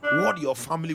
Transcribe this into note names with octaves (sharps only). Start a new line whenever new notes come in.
D4
D4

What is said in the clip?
what your family